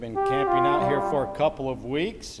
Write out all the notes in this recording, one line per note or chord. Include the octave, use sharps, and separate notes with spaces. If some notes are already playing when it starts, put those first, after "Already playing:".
G4
F4
G3